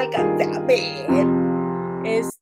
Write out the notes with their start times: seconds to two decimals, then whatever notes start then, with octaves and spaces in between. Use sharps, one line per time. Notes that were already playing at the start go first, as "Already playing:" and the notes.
Already playing: D#3 G4 A#4
0.17 G2 D#3 F4 G#4
1.08 F2 C3 F3